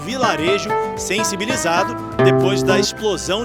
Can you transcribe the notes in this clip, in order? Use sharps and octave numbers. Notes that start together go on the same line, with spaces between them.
D#4
E5
A4
E4
D#4
E4
C3
G#3